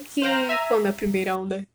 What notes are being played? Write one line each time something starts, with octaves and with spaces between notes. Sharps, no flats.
C5 F5 G5 A#5
E5 G#5 A#5